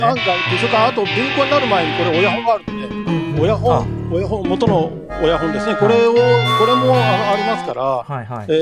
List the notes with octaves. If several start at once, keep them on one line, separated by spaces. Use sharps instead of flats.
E4 F#4
A#2 G3
A#2 G3
A#2
G#3
G#3
E3
G#1
D1
C#4
D#3
G1 D#5 F5 G#5
G#3
B2 A#4 F5 F#5
A4 D#5 C#6
F3 B3 G5